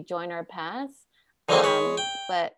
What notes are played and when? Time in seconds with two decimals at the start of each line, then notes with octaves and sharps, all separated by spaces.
1.49 D3 E3 F#3 G#3 A#3 C4
1.63 G#3 C#5 B5
1.98 G5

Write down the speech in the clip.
join our paths. Um but